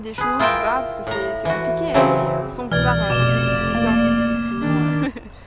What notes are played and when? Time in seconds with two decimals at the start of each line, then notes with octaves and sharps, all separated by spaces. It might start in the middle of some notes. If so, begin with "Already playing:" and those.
0.18 G#4 B4
0.39 E4 F4 A#4 E5 G5
1.07 A2 A#5
1.45 E3 F#4
1.94 C#3 E3 F#3 C4
2.72 C2 B2 E3 D5 F6 G#6
3.10 F1 B2 D6 E7 G7
3.75 A#3
4.61 D#3 D4